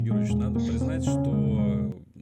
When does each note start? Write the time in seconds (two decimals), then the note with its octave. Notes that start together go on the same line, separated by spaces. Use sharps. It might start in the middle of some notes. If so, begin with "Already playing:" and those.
Already playing: A#2
0.11 G#3
0.29 E1 G#3
0.56 A#3
0.69 E1
0.81 C4
1.07 C#3 C#4
1.32 G#3
1.46 E1
1.58 G#3